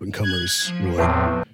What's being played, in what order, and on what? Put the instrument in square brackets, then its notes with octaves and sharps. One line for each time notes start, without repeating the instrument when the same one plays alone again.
[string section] F#6 G#6
F3
[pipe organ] E2 A2 C4 [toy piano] B4 E5 A5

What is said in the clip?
and comers, were like,